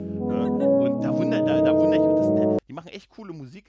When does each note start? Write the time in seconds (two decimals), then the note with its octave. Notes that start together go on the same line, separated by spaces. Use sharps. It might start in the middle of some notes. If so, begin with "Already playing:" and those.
Already playing: F#2 E3 G#3
0.19 B3
0.59 B2 G#3 C#4
0.98 D#3 D#4
1.39 F#2 C#3 E3 A3
2.18 G#2 F#3 A3